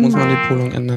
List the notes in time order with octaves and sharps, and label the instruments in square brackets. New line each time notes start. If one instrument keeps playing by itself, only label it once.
[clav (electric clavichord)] F3 A#3 F4 [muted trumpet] C4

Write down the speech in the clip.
Muss man die Polung ändern.